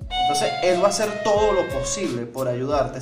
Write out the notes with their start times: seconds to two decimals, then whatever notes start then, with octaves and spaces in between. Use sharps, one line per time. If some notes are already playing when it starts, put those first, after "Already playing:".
0.11 F#5
0.42 F5
0.74 E5
1.06 D#5
1.38 C5
1.70 C#5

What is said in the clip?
Entonces, él va a hacer todo lo posible por ayudarte.